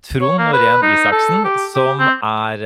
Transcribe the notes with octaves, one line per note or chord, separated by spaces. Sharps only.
C#5
A#3
B4
D#4
A4
G4
G4
C4